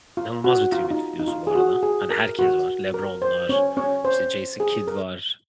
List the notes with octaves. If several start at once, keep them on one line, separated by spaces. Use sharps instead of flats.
F4
F#4
F4
F4
D#4
D#4
F4
G#4
F#4
G#4
A#4
F#4
A#4
C5
C#4 C#5
C#4 C#5
C5
G#4
A#4